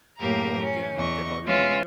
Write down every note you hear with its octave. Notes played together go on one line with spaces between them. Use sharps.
F#2 A2 A#3 G4 A#4 A#5
C#4
E2 D#5 C#6
G#3 C#4 F4 B4 E5